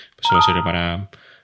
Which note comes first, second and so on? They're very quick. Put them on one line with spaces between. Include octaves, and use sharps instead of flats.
A#5 F6 D#6 A5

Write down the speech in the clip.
solo sirve para